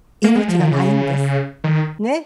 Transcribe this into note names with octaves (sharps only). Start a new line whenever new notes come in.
A#3
G#3
F3
D#3
C#3
D#3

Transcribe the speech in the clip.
命がないんです。ね。